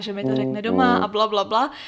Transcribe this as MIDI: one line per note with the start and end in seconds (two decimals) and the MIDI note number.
0.23 0.52 48
0.68 1.00 42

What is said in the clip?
že mi to řekne doma a bla bla bla.